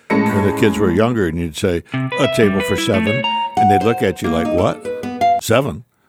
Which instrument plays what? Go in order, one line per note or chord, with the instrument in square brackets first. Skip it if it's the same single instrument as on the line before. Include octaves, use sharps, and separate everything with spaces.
[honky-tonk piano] A2 G#3 C#4 A5 A#6 C#7
[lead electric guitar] C3
B4
E5
G3
B4
E4
A3
C#5
A#5
[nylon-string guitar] F#5
C5
A#3
D#4
A4
B4
B3
F5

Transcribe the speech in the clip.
when the kids were younger and you'd say, a table for seven, and they'd look at you like, what? Seven?